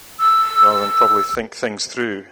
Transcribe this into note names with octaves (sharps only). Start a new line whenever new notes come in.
E6